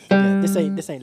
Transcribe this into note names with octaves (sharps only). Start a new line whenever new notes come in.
G3